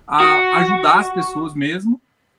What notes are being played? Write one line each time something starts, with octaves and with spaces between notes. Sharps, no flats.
F#4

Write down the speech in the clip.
ajudar as pessoas mesmo.